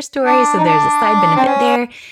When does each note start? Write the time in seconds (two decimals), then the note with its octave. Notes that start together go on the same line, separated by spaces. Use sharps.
0.23 D4
0.57 D#4
0.64 D4
1.36 C4
1.46 C#4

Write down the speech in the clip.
story. So there's a side benefit there.